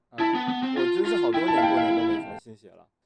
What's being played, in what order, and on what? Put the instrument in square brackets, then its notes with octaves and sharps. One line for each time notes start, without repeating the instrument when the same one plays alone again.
[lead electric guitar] E4 [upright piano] A5
[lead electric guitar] B3
B3
C4
F4
F4
[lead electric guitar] E4 [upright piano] G5
[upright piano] A5
F5
G5
F5